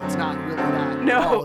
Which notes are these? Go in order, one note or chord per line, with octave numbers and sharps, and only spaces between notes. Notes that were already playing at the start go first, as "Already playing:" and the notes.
Already playing: F#2 D3 F#3 A3 C4
F#2 D3 F#3 A3 C4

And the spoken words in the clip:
It's not really that. No, at all.